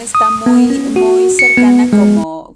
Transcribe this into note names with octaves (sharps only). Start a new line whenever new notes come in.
D#6
B3
C#4
F#4
C#7
B3
G#3